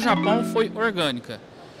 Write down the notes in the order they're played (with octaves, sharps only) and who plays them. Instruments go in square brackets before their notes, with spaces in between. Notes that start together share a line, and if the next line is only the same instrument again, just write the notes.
[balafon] C4
F3
D#4
F#4
A3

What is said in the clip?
Japão foi orgânica.